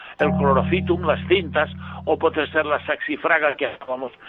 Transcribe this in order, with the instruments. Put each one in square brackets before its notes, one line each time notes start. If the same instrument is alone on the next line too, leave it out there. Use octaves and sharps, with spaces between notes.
[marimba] F2 D3 F#3 D#5 G5